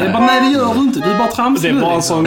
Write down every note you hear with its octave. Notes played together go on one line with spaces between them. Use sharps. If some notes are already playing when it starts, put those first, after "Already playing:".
F#4 C5 F#5
G#4 D#5 G#5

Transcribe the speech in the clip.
Det är bara, nej det gör du inte. Du är bara tramsig Det är bara en liksom.